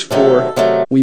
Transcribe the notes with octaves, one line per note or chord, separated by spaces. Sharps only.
C3 D#3 F#3 A3 A4
C3 D#3 F#3 A3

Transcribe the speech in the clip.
4, we